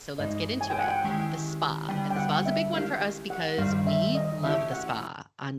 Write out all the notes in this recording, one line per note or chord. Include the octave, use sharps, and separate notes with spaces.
G2 E3 G#3 C4 D#4 D#5
G#5
G5
F#5
G5
D#3 G#3 C#4 E4 G4
D3 G3 B3 D4 G5
G5
F#5
E5
D#3 G#3 C#4 E4 G4 F5
F#5
G2 D#3 G3 C4 F5
E5
D#5
E3 A3 C#4 E4 G4 E5
F#5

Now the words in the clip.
So let's get into it. The spa. And the spa is a big one for us because we love the spa on